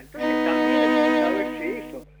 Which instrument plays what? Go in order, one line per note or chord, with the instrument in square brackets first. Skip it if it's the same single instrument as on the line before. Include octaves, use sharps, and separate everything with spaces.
[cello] B3 D#4